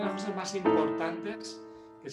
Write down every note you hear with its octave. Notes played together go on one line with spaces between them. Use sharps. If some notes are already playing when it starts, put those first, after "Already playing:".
Already playing: G3 D4 F#4
A2 A3 D#4 A4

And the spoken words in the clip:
de las cosas más importantes que el